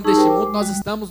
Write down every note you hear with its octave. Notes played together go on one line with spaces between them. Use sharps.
G3 D#4 G#4 A5 C#6 E6
G4 A#4 C5 G5
D6
G#3
G3 F#4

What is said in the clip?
deste mundo, nós estamos